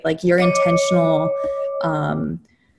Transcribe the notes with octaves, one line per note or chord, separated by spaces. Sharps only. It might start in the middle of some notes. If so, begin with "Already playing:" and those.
C#5 D#5 D6